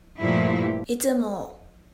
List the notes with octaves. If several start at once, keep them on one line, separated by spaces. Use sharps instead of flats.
G2 A#2 F3 A3 E4 G4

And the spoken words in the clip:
いつも